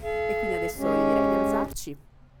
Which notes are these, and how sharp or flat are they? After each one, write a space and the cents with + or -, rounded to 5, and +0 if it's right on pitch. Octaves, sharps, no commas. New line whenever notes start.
A4 -45 F5 -40
G#3 +0 C#4 +0 G4 +0